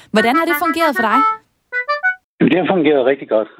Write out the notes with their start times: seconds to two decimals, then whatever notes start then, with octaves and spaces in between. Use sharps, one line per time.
0.18 F#4
0.34 E4
0.50 D4
0.65 E4
0.80 E4
0.96 F#4
1.11 A4
1.73 B4
1.89 D5
2.04 F#5